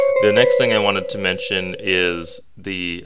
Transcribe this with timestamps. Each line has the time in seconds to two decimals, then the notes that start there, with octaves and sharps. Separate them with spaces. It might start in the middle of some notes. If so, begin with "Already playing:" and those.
Already playing: C5 C#5
0.16 C5
0.37 B4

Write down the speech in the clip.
the next thing I wanted to mention is the.